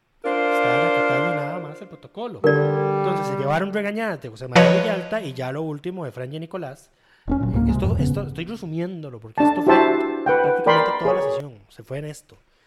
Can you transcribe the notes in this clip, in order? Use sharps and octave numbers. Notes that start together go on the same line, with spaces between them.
D4 F4 A#4 C5
D3 G3 A#4 D5
F3 B4 C#5 D#5
E1 C4 C#4
A#2 E3 F#3
C2 G#2 A#3
C3 F3 G#3
F2 G#2 B2 F3
E1 C#3 B3
D4 A5
E4 F#4 G4 C5 E5 A5
B4 F#5 G5
A#4 D5 G5 B5 C6
G#4 C#5